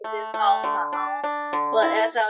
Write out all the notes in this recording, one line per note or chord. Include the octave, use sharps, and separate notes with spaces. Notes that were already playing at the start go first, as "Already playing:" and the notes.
A3
A3
D3
D4
D4
D3
E4